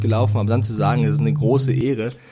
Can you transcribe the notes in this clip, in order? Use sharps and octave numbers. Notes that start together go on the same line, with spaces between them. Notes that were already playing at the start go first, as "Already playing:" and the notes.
Already playing: G#2
D3
C3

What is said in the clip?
gelaufen, aber dann zu sagen, es ist eine große Ehre,